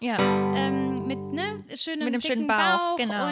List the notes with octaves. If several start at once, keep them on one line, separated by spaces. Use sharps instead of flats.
G2 D3 G3 B3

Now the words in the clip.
Ja. Ähm, mit ne, schönem, Mit einem schönen Bauch, genau.